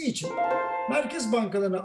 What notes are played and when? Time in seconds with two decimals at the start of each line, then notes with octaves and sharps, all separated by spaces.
0.24 C5
0.30 A#4
0.37 F5
0.44 A5
0.50 C5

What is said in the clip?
için merkez bankalarının